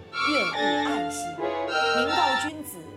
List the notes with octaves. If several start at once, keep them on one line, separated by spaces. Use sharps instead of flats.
C#6 D6 E6 F6 D7
D4 A4 G#5 A6 A#6
F5
E4 F4 G#4 B4 C#5
A#4 D#5 G5 E6 F6 G6
G5 A5 A#5 E6 F6 A6